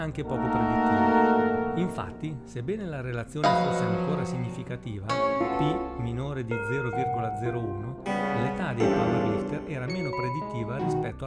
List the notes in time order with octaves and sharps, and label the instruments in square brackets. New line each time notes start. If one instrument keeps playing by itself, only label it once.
[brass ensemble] A3 A#3 D#4 F#4 A4 A#4
[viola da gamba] F3 F#3 [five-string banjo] B4 D#5 F5
[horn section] A2 C3 C#5 [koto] C#4
[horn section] B3 F#4 A4 [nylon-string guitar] F4
[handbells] A#4
F#5
F4
[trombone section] C#3 B3 [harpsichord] G3
[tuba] E2 [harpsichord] G2 [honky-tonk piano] C#4 G4 A4 [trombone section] D4 F4
[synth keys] F#3 C#7
[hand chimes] B5
[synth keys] G#3
B2 D#3 F#4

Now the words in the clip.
anche poco predittiva. Infatti, sebbene la relazione fosse ancora significativa, P minore di 0,01, l'età dei powerlifter era meno predittiva rispetto